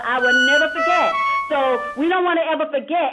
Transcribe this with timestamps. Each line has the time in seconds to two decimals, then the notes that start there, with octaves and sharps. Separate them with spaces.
0.21 F#6
0.77 E5
1.13 C#6
1.58 D5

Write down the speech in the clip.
I will never forget. So we don't want to ever forget.